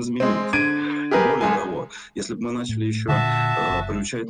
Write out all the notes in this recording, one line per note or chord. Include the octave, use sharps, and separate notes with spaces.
G#3 C4
D3 G#6 D7 D#7
G4 G#4 A#4 B4
B1 G#3 G#5
A2
A#2 D3 F#4 E5 A5
F#1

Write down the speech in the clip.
изменился. И более того, если бы мы начали еще э, приучать